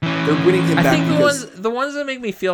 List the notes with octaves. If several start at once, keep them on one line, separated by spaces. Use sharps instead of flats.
E3 C#4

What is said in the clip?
They're winning him I back think the because ones the ones that make me feel